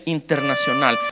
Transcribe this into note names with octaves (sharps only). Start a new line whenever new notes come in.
D5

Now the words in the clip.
internacional.